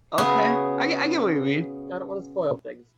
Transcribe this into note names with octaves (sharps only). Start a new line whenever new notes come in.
C#3 B3 F#4 G#4 E5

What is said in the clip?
okay, I, get- I get what you mean. I don't want to spoil things.